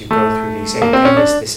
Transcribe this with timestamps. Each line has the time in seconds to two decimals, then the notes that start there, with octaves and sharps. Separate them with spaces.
0.11 A3
0.82 A#3
0.93 C4
1.05 C#4
1.17 D4